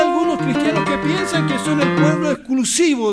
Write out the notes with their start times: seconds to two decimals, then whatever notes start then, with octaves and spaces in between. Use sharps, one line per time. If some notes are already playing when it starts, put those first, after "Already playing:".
Already playing: F4
0.23 G2
0.39 D#3
0.54 G2 D4
0.65 A3
0.70 D#3
0.76 G3
0.86 G2 G3
1.02 D#3
1.17 G2
1.34 D#3
1.49 G2
1.65 D#3
1.81 G2 F3
1.97 D#3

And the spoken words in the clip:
algunos cristianos que piensan que son el pueblo exclusivo